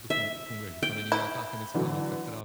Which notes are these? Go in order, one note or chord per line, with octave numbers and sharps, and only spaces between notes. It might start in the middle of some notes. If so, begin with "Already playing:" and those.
E5
G5
E4
D3 E3 F#3